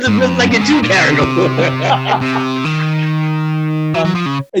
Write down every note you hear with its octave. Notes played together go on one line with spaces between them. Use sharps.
G#2
F#2
F2
F#2
F#2
G#2
A#2
A#2
C3
C3
D#3
F#3
F#3
F3
C#3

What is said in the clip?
is like you're too carried away. um, are